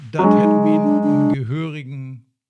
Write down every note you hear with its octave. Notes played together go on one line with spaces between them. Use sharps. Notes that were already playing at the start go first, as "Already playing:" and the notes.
F#3
G#3 D4
D#4
D#4
D4
D4